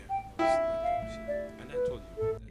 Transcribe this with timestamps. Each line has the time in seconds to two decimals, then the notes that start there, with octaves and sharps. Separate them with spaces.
0.09 G5
0.39 E4 G5
0.83 F5
1.28 D5
1.73 B4
2.17 A4